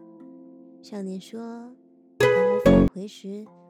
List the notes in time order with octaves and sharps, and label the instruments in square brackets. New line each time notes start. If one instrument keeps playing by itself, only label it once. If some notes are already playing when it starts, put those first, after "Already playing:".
[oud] G#4 B4
[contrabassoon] F#1 [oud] C#5